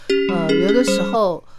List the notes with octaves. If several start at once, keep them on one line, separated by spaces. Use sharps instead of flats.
C#4 G4
G3
C#4 G#4
C#4
G3 C5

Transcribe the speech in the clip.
呃，有的时候